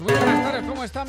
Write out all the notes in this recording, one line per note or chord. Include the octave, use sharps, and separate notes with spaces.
C#3
C#4
B3
D4